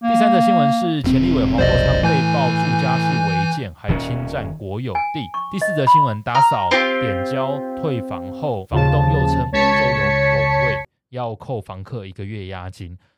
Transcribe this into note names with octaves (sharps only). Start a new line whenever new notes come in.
A#3
E1 C4
F1 B1 C5 D5 D#5
A2 E3 G#5 G6
D#1 D#3 C#4
G#5
C#6
D#5
B5
A#5 F6
C4 F4 G4
D#2 C#3 F3 A5
C#2 C#5 A5 G#6 B6 C#7